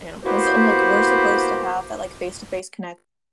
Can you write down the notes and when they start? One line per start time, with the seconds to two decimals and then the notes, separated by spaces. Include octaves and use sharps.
0.25 A#3 B3 E4 F#4 G4 C5